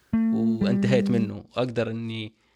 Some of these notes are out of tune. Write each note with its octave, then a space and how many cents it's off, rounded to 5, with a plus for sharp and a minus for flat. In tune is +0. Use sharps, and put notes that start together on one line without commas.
A3 +35
G3 +20